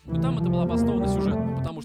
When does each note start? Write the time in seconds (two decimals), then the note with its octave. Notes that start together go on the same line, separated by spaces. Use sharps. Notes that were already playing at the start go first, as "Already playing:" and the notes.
0.09 D2 C3 E3
0.38 C2 C3 F3
0.68 E2 C3 A#3
0.98 D2 C3 G3
1.28 F2 C3 A3